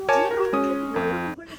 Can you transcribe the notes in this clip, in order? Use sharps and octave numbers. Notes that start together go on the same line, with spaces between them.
A#4 C#5 G#5 A5 D6 G#6
A#4
G#3 C#4 D#6
F2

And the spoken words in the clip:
jeruk. Bayang mukanya